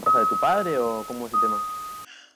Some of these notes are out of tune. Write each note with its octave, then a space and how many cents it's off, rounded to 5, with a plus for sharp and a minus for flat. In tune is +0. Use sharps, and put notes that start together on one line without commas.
D#6 +40
D#6 +5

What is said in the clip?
casa de tu padre o cómo es el tema?